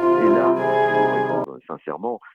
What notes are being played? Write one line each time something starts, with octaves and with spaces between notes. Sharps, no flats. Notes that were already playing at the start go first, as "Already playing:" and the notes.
Already playing: C3 F4
C3 G3 C4
C3 G3 C4 G#4
C3 D#3 G3
C3 D#3 G3